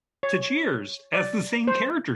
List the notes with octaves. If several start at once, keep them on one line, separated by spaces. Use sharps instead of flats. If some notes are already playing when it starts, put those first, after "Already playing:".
C#5
D5
C5